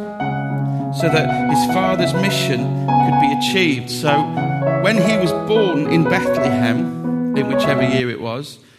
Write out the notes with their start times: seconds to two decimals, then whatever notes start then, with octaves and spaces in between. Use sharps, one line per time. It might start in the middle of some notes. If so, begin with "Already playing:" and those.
Already playing: G#3
0.20 C#3 F#5
0.50 C#3
0.79 C#3
1.00 E5
1.09 B2 F#5
1.29 F#5
1.40 B3
1.49 G#5
1.69 E3 F#5
1.84 E5
1.98 C#3 E5
2.14 B4
2.28 F#3 E5
2.58 C#3
2.88 B3 G#5
3.00 F#5
3.12 G#5
3.18 B3
3.47 B2
3.77 B2
4.06 E3 G#5
4.37 C#3 F#5
4.62 C#5
4.66 E3 E5
4.96 G#3 C#5
5.04 E5
5.13 C#5
5.25 E3 G#4
5.55 C#4 B4
5.85 B2 G#4
6.05 B4
6.15 B2
6.25 C#5
6.37 E5
6.44 B3 F#5
6.74 E3
7.04 B3
7.34 G#3
7.53 C#5
7.64 B2 E5
7.78 E5